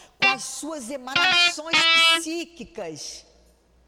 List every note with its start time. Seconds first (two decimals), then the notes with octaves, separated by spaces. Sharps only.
0.23 G4
1.16 F4
1.24 F#4
1.32 F4
1.74 D#4
1.77 E4